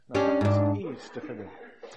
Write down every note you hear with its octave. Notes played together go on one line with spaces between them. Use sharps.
C#4 D4 G4
G#2 D4